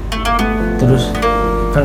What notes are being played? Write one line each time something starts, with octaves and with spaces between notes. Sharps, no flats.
A3
A#3
A3 B3
F3
D4
D4
B3
F3 A#3
F3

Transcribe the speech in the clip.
Terus kan